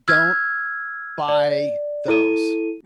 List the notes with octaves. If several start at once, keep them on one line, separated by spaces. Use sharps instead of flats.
E6 F6 G#6
D5
E4 A4 D#7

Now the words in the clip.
don't buy those.